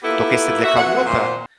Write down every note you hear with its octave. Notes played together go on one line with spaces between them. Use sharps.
A#3 B3 E4 F4 G4 A4
F#4 E5
F2 F#3 B3 F#5
A#2 D#3 C5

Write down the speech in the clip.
только если для кого-то,